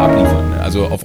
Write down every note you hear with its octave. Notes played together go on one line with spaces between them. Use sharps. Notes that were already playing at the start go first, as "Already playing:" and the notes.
Already playing: D#2 D#3 C#4 D#4 E4
A#4
E2 D#3 G#4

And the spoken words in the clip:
abliefern. Ne? Also auf,